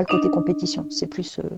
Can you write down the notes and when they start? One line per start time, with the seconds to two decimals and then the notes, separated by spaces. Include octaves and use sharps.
0.08 D4 D#4 D#5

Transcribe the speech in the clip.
le côté compétition, c'est plus,